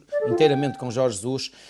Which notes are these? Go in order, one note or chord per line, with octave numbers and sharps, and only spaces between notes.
D5
A4
F4
G5